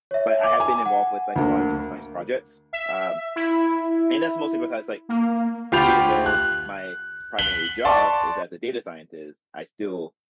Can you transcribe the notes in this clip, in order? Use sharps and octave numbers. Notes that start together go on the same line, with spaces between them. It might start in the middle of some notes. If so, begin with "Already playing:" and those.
C#5 E5
D6
G#5
F#5
D2 A#3
E5
E4
A#3
D2 F4 G4 B5 G6 F7
F#6
F#6 B6 F#7 G7
D5 A5 C6 C#6